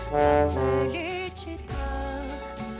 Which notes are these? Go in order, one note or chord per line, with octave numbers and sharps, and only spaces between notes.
D3
C3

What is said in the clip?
la felicità,